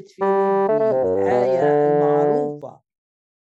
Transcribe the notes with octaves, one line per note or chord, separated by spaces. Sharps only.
G3
A3
A3
C3
F#2
G2
B2
C3
D3